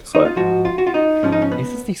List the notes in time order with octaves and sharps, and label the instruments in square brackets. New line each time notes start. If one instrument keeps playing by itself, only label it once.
[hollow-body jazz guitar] D#4
F4
G#2 F3 F#4
F4
F#4
F4
D#4
G#2 F3 C#4
D#4
C#4
B3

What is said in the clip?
gefallen. Ist es nicht